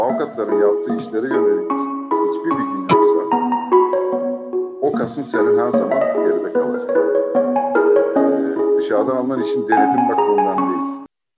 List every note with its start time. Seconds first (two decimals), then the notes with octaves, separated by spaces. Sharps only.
0.09 A#3 E5
0.49 E4 G#4
0.90 A#3
1.31 E4 G#4
1.70 C#4 C#6
2.11 E4 G#4 B5
2.51 C#4 C#6
2.91 E4 G#4 B5
3.32 B3 A#5
3.52 A#5
3.72 F#4 B5
3.93 C#5
4.12 B3 C#5
4.53 F#4
4.94 A#3
5.34 E4 G#4
5.73 A#3 C#5
5.92 E5
6.01 D#5
6.15 E4 G#4
6.55 B3 B4
6.74 A#4
6.89 C#5
6.95 E4 G#4 B4
7.15 C#5
7.35 B3 C#5
7.56 G#5
7.75 E4 G#4 A#4
7.96 C#5
8.16 C#4 D#5
8.56 E4 G#4
8.97 C#4
9.37 E4 G#4
9.72 G#5
9.77 C#4 F#5
9.98 G#5
10.18 G#4 A#5
10.38 G#5
10.58 C#4 C#6